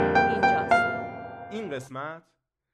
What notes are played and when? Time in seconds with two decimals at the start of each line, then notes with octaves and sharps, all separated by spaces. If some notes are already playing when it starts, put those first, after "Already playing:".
Already playing: F2 D3 G3 A#3 G5
0.15 G5
0.43 G5
0.71 F5